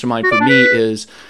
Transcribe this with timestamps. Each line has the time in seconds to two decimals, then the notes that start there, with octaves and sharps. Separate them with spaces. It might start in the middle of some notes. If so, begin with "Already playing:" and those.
0.24 F#4
0.32 D5
0.40 D4
0.49 B4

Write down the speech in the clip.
to mind for me is